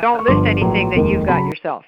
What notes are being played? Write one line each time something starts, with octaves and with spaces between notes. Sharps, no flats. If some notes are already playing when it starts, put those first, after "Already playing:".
C#6
G1 G2 D3 F3 C6 D6
A#1 A2 F#3 B3
F1 D#2 D#3 G#3
C#3 F#3 A5 B5